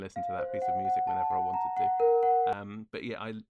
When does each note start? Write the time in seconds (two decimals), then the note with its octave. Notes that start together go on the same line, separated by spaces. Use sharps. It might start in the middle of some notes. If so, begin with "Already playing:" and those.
0.16 F5
0.39 C5
0.62 F#5
0.85 F#5
1.07 A5
1.30 F#5
1.54 A#5
1.77 F#5
2.00 A#4
2.23 F#5